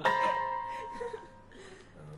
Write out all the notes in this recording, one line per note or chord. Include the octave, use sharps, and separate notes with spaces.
C5 A#5 B5 A6 A#6